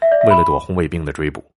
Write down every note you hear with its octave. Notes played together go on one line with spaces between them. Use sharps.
E5
D5
E5
B5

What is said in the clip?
为了躲红卫兵的追捕，